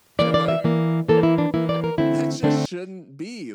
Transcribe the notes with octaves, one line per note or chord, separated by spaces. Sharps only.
E3 A#3 D5
D5
E5
E3 A#3
E3 A#3 A4
E4
D4
E3 A#3 E4
D5
A#4
D3 A3 C4 E4
D3 A3 C4 D4